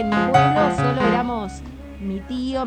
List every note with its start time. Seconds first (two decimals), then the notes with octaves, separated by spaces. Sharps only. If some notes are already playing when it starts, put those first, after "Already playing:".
Already playing: F5
0.12 F3 G#3
0.34 C#3 F#5
0.56 F3 G#3
0.78 C#3
1.00 F3 G#3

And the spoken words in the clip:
en mi pueblo solo éramos mi tío,